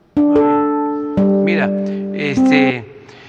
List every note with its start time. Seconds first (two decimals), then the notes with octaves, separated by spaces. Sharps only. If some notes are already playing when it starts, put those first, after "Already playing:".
0.17 D4
0.36 A4
1.17 G3
2.37 C4